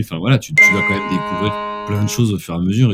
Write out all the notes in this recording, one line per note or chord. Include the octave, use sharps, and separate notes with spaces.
G#3 D#4 C7